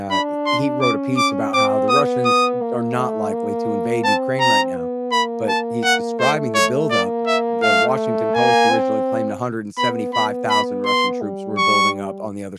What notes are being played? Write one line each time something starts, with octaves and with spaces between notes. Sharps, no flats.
D4 B5
C6
C#4 D6
D6
C4 D6
B3 D#6
D#6
A#3
A3
A#3
C4 A5
A#5
B3
A#3 B5
A5
F#5
A3 C5
C#5
A#3 D5
E5
A3 F5
A#3 G#5
C4
B3 B5
B3 B5
B5
C6
G3
C#6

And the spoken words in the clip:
uh, he wrote a piece about how the Russians are not likely to invade Ukraine right now, but he's describing the buildup. The Washington Post originally claimed 175,000 Russian troops were building up on the other